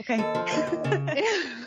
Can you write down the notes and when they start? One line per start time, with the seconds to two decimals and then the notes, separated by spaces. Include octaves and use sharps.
0.18 D#2 A4
0.35 F3
0.51 D#2
0.67 D#2
0.84 C#3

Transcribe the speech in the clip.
Okay.